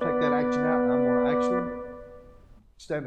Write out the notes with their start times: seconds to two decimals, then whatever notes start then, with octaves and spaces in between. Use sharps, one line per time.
0.01 B3 B4 D5